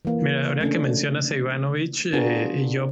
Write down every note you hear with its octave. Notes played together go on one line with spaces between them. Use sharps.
E3 A#3
A3 C#4 D4
B3 D4 F4 F#4 G#4 A#4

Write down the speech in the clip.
Mira, ahora que mencionas a Ivanovic eh, y yo